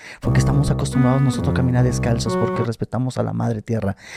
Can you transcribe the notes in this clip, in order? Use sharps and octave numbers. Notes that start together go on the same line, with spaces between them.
C2
B3
F2
C2
F#3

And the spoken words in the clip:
porque estamos acostumbrados nosotros a caminar descalzos porque respetamos a la madre tierra.